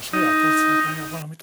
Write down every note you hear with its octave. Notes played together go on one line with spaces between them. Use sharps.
D#4